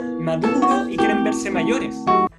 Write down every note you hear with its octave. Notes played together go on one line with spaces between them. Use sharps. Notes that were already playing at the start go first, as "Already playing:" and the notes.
Already playing: B3 E4 B4
B3 E4 A4 B4
F#4
G4
A3 C4 E4 G4
A3 C4 E4
F#3 A3 D#4 F#4 G4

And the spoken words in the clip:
maduro y quieren verse mayores.